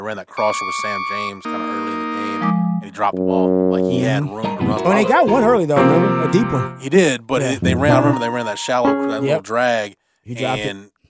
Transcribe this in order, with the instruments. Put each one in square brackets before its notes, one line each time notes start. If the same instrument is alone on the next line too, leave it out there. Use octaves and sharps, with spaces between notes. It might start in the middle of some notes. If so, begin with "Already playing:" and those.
[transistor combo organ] C#6 D6
A#3 D#4
[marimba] F3 G#3 D6
[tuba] F#2
[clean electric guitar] G3 A#4 D#5 A5 A#5
F#2 A2 C3 E3 B3
E4 F#4 A#4
B4 C5
D#2 F4 G4 A4 A#5
[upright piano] C3 F3 A#3 C4
[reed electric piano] F2 G#2
B2 D4 E4
A#5
C#4 G#4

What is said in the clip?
ran that crosser with Sam James kind of early in the game, and he dropped the ball. Like he had room to run. Oh, and they got one early though. Remember a deep one. He did, but Yeah. it- they ran. I remember they ran that shallow, that little drag, He dropped and it.